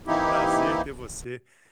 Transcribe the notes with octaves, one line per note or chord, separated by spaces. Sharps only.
E3 A#3 C4 D#4 E4 G4